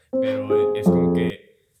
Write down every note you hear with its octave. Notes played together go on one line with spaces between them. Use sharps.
C4
G#4
F2